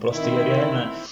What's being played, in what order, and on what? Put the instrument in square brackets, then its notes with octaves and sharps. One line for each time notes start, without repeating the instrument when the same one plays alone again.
[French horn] D#3 [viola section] C4 E4